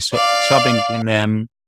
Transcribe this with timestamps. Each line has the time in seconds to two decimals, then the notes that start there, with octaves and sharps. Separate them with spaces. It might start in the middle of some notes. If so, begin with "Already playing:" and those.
0.13 D5 F5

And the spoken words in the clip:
sw- swapping between them